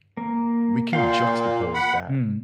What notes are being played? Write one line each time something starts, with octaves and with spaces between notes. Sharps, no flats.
A#3
A#2 A#3 F5 G5 C6
F#5 B5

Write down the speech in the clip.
we can juxtapose that hmm.